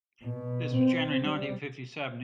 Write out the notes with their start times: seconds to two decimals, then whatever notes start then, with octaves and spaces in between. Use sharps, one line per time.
0.24 B2
0.75 C4
1.22 G3